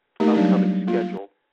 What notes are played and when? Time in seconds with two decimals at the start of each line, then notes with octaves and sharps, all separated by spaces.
0.20 A3 A#3 D#4 G4 A#4
0.34 F#3 G3 A#3 D4 D#4 G4
0.87 A#3 F4